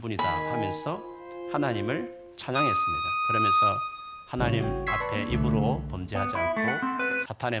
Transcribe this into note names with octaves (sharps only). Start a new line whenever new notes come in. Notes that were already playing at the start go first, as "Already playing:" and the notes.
D#3 G#5 B5
F4 C5
D#6
G#1 A2 C#3 G3 E4 C#5
F#4 C#5 G5
C6 C#6 E6 G#6 B6 C7
B4 D5 A5 B5 C#6
A#3 D4
C2 D3 A3
B3
E4
A3
F#5
C4
B4
B4